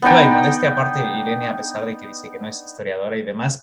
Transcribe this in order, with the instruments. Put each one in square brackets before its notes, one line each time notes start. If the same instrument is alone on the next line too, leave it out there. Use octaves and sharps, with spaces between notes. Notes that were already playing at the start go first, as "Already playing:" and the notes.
[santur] B3 D4 D#4 G5